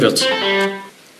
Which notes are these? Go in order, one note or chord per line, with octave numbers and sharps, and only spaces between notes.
C4
A4
G3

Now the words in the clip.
wird.